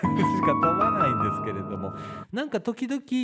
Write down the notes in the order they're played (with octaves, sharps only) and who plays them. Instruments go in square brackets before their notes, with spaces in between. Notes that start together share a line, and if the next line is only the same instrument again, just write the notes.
[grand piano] G#2 D#3 A#3 C#4 B5
B5
C#6
E6
D#6
E6
D#6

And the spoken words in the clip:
しか飛ばないんですけれどもなんか時々